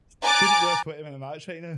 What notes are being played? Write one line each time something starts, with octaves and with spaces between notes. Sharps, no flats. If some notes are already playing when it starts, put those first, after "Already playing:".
G#5 A#5 D6 F#6 A6